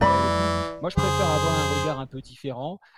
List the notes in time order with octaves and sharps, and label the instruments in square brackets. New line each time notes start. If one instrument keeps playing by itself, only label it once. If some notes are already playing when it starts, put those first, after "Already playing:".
[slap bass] F2 G3 A3 [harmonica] E3 [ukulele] D5 B5
[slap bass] F2 C#3 [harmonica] G#4 C5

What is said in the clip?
période et tout. Moi, je préfère avoir un regard un peu différent.